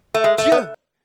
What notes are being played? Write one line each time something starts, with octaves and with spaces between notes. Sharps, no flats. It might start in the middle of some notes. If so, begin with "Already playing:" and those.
A3
G#3
A3
B3